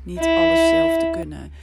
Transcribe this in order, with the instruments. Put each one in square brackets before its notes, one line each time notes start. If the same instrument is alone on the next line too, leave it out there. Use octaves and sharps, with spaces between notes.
[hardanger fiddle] E4